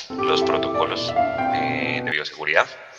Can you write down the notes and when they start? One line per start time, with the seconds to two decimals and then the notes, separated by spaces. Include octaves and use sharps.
0.10 C4 A4
0.18 G4
0.27 E3 A4
0.42 E5
0.52 E3
0.74 B3 D5
0.95 B2
1.09 E5
1.16 D4 F5
1.38 C4 G5
1.59 B2
1.81 B2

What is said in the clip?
los protocolos eh, de bioseguridad.